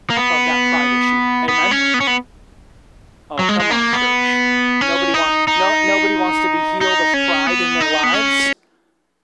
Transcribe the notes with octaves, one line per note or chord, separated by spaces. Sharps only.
A#3
B3
B3
C#4
B3
C#4
B3
F#3
G#3
G#3
A#3
B3
C#4
D#4
D#4
D#4
C#4
B3
D#4
B3
C#4